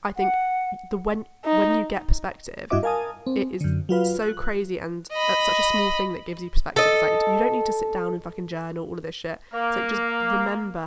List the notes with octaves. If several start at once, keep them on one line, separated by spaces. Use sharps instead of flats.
F#5
D#4
G2 E4 F#4 D#5 E5 D6
A#4 F5 G#5 A5 D#6
C4
F#2 D3
F#3 F4 B4 F5
F#6
D#5 B5
A4 D#5
A#3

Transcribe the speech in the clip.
i think the when when you get perspective it is so crazy and it's such a small thing that gives you perspective it's like you don't need to sit down and fucking journal all of this shit it's like just remember